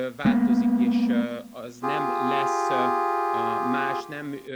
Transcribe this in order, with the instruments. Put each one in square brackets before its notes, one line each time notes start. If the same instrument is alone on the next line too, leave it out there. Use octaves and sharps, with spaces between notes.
[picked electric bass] G#3 A#3 B3
[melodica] F4 G4 G#4